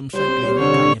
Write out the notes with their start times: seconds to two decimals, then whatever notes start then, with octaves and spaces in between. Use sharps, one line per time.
0.13 G3 C5
0.28 C4
0.43 G3
0.58 D3 C#5
0.73 D3